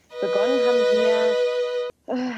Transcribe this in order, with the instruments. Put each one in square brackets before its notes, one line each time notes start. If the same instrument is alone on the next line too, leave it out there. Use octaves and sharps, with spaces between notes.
[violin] B4 D#5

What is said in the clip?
begonnen haben wir, äh,